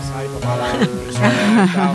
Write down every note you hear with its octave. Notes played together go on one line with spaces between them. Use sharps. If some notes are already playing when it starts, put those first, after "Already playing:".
Already playing: C#3
B2
B2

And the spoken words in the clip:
Sair pra balada, pressionar e tal.